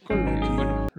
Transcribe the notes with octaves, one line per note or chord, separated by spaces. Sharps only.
G#1 G#2 F#3 C#4
D#4
G#4
C#5